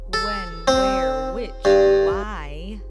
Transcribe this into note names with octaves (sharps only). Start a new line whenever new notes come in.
A4
C4
G2